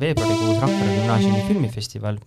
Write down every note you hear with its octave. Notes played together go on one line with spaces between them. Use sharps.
E4
G3